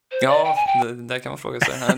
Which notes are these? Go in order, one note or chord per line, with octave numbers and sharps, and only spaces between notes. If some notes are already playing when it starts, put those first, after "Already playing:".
C5
D5
G5
G#5
G5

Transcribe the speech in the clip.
ja, det, det kan man fråga sig.